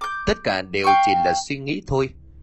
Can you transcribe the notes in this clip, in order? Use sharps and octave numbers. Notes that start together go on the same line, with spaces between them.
D6 G6
F5 G5 C6 C#6